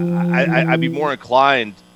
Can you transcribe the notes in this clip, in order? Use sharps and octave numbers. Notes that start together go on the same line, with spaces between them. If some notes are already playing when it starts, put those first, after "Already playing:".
Already playing: F3
E3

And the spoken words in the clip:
I, I I'd be more inclined